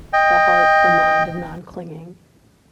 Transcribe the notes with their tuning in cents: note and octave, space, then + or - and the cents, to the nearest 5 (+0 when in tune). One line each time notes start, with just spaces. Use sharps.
D#5 +0 G5 +20